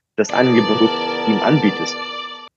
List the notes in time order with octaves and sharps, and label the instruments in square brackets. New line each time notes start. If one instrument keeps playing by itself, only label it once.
[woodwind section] C#2 E3 B3 [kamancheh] A#4 A5 [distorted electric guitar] D5